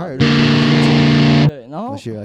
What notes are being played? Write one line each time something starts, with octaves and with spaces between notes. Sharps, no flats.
D3 A#3